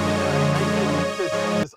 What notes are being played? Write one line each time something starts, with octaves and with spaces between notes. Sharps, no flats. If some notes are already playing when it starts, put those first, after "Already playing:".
Already playing: F#2 D3 F3 G#3 C#5 D#5
C#5 D#5
G#2 F3 G#3